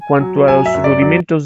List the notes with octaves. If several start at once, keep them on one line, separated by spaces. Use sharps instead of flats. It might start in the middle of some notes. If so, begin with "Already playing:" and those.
Already playing: G#5
F#3
F#3 G#5
E5
F#2
D5
F#3